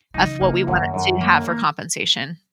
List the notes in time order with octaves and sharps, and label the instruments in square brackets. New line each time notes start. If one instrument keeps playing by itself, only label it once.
[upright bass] C#3 [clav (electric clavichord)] D#4
[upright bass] C#3 [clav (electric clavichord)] A#3
[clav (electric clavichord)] F#2 [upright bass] D#3
[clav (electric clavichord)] F#2
A#3
A#3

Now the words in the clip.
of what we mm. want it to have for compensation